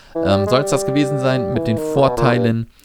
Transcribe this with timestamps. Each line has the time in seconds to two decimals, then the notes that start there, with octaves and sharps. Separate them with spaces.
0.15 E3
0.31 G3
0.46 G#3
0.62 G3
1.55 E3
1.79 D#3
1.97 A#2
2.01 B2
2.17 A#2
2.33 G2